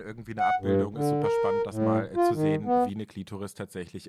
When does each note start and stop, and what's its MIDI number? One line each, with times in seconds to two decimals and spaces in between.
0.39 0.55 78
0.60 0.81 43
0.94 1.22 50
1.23 1.62 70
1.70 1.98 45
2.16 2.30 65
2.34 2.55 51
2.65 2.83 59